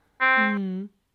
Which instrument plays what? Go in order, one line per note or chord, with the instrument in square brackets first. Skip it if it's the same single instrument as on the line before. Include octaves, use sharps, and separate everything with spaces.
[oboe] C4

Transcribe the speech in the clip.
Hm.